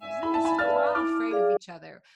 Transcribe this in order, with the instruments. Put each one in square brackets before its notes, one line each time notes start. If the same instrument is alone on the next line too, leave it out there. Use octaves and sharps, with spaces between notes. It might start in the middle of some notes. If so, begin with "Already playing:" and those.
Already playing: [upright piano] E5 G#5
[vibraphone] E4 [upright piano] B5
[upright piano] A5
G#5 B5
[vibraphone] B4 D5 F5 [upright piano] F6 A6
[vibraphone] E4 [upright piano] D6 F6
[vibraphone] G#4 D5 F5